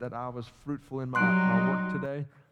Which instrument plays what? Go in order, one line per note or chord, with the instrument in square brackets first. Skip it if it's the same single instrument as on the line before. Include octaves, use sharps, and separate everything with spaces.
[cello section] F#3 G3 D#4 [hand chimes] C6 F#6 D7